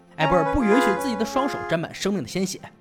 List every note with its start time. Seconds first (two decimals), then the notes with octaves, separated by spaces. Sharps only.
0.20 C#4 A#5
0.45 B4
0.58 F4 G#4
0.70 B4
0.96 C#4
1.33 F4 G#4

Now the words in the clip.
艾博尔不允许自己的双手沾满生命的鲜血。